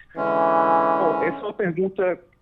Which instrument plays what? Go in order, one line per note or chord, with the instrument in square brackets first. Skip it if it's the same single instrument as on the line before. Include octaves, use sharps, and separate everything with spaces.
[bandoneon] D3 G#3 C#4 [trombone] E3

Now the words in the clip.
Bom, essa é uma pergunta